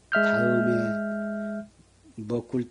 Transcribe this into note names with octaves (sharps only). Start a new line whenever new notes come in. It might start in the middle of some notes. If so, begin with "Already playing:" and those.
G#3 E5 F6 G6